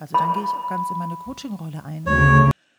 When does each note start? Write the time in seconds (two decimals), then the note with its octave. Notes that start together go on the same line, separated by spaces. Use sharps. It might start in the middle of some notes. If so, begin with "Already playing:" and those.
0.14 B5
2.07 D2 C#3 C#5